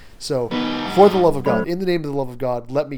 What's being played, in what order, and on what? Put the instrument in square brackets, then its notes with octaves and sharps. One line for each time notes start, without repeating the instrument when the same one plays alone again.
[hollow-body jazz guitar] D#3 B3 [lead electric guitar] G3 D#4
[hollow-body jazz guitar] G2 [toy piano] F#5
[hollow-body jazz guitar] F#2 F#3 A3 [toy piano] C5 D5 B5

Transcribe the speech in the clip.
So, for the love of God, in the name of the love of God, let me